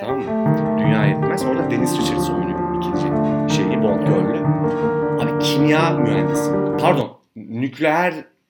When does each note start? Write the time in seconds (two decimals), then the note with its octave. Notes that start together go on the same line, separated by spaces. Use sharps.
0.09 G4
0.27 A3
0.46 D#3
0.65 A3
0.84 D#3
1.03 D#3
1.22 G4
1.41 C4
1.59 D3
1.79 F3
1.98 D#2
2.17 F3
2.36 F3
2.55 F3
2.74 F3
2.93 D3
3.11 A3
3.31 D4
3.50 D#3
3.68 A3
3.88 D4
4.06 D#3
4.26 D4
4.45 D#3
4.64 A#3
4.83 A#3
5.02 D3
5.20 A#3
5.39 D3
5.59 D3
5.78 F3
5.97 D3
6.15 A#3
6.34 D3
6.53 G3
6.73 D3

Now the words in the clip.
tamam mı? Dünya Yetmez. Orada Dennis Richards oynuyor ikinci Evet. şeyi Bond Evet. Girl'ü. Abi kimya mühendisi. Pardon nükleer